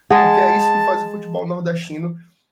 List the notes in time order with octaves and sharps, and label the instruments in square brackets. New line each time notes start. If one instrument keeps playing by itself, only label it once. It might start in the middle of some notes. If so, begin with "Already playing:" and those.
[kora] G#3 G#4 [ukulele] F#5 [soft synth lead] A5